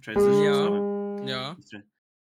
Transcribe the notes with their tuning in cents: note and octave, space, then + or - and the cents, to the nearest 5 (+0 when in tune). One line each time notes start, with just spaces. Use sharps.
G#3 -45